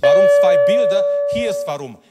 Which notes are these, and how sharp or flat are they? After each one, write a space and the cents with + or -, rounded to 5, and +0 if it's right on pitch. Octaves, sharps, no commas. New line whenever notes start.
D5 -40